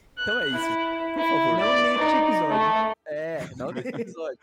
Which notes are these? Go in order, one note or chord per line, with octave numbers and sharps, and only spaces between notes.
F#6
E4
E4
D5
D#4
A3